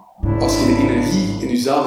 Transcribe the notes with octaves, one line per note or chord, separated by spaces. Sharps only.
G#1 G#2 C#3 D4 E4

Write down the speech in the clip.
als je de energie in jezelf